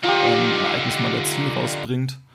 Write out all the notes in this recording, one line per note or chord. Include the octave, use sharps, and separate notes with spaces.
D3 D#4 F4 G4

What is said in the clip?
ähm, ein eigenes Magazin rausbringt.